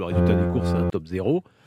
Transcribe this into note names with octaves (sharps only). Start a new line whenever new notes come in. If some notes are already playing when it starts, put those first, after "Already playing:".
F2
F2